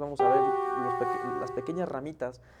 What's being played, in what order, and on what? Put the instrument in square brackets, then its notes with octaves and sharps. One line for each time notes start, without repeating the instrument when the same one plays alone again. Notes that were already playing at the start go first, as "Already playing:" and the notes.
[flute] F#4 [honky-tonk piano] G4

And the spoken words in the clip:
vamos a ver los las pequeñas ramitas